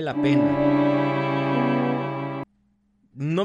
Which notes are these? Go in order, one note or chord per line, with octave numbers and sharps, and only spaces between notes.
C#3 G3 C#4 D4 E4
B3